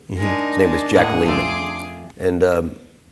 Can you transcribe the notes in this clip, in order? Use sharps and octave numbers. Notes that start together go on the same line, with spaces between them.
G#3 D4 D#4 A#4
G#3 A5
A2 G#3 A#3 G#4 F#5
F2 A3 C6 D6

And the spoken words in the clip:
His name was Jack Leaman. And um,